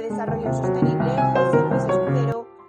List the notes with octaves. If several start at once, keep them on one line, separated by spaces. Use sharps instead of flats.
G#3
D#2
C3
F#3
D#3
C2
C3 G#5
F#3 C5
D#3 A#4
C2 C5
F#3 C#5
C#3